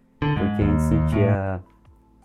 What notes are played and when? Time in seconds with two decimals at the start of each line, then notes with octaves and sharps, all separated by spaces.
0.22 D3
0.36 G#2
0.61 D#2
0.91 D#2
1.12 A2